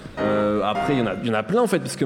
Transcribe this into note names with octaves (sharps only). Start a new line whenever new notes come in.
C2 C3 D#3 G3 D#5
C2 C3 D#3 G3 F5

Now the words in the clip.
Euh, après, il y en a, il y en a plein en fait, parce que